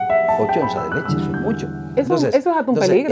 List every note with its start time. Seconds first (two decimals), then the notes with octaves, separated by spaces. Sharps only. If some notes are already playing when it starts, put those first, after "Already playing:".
Already playing: F#5
0.10 E5
0.28 A5
0.49 G5
0.62 B5
0.77 E6
0.92 F#6
1.05 E2 D3 G3 E6
1.34 G6